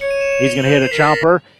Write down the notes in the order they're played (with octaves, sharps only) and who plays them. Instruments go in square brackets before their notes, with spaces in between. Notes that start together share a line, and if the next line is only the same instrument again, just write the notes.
[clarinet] C#5 [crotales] C#7
[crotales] D#7
E7
E7
F7
G7
[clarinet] C5 [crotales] F#7
[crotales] F7
C7
[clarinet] A#4 [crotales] B6
[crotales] A6
A#6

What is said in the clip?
He's going to hit a chopper,